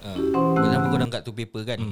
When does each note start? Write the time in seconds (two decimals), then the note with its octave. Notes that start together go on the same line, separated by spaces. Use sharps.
0.15 C#4 E4 F#4 G4
0.34 B2 E3 C#4 C5 F#5 C6
0.56 G#2 A3 C4 F#5 E6 F#6
0.86 B3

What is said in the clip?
Ah. For example kau dah angkat tu paper kan?